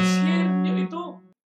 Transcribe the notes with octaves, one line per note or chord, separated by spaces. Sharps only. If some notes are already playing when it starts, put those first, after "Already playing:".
Already playing: F#3